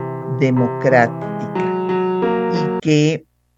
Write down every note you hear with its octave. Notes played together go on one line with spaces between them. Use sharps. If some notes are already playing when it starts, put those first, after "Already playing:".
Already playing: C3 E3
C3
C3
E3
G#3
F#3
F#3
A#3
F#3